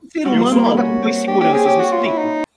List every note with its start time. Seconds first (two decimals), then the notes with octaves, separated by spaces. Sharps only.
0.25 G3 F#4
0.38 F4
0.51 A#3 F4
0.64 E4
0.77 C#4 F#4
1.02 C4
1.27 D4 G4
1.41 C#4 G4
1.53 C4 G#4
1.66 C#4 G4
1.79 F#4
1.92 F4
2.05 E4
2.18 D#4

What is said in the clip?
O ser humano anda alto. com dois seguranças, me explica.